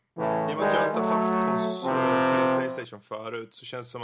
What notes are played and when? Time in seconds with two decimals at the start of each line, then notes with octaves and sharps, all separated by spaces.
0.17 A2 C#3 E3
0.59 D#3 E3 G3 G#3
0.94 F#3 A3
1.83 C3 F3 B3 C4